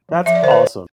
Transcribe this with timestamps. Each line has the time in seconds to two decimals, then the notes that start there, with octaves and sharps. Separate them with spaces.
0.09 F3
0.26 F3 E5
0.35 D5
0.42 D3 C5
0.51 B4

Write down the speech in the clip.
That's awesome.